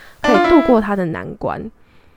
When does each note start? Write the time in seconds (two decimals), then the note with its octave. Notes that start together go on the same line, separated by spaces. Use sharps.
0.24 D4
0.34 F4
0.44 E4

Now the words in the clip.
可以度过他的难关。